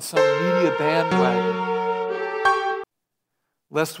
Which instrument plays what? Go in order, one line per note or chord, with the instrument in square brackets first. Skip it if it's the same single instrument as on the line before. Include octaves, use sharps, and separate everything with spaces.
[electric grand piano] A4 C5 [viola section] A#4
[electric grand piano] F#3
[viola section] G4 A4
[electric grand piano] G5 C#6 G6